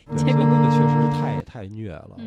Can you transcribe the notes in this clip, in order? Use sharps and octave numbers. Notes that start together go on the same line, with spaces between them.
D3 A#3